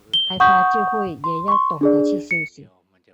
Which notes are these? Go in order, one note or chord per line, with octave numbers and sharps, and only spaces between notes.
G7
F#5 C#6 D#6 G6
C6
C6 C#6
D4 G#4 D5
C#7